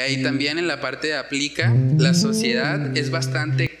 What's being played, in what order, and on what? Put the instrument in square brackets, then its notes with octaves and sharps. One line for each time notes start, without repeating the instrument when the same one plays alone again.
[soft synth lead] C3
A#2
C3
D#3
F3
A3
A#3
D3
C3
C3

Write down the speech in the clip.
ahí también en la parte de aplica, la sociedad es bastante